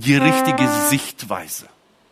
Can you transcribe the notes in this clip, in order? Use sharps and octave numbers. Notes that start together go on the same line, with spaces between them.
C4
D4